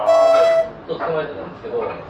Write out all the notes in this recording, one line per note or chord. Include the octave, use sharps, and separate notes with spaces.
E5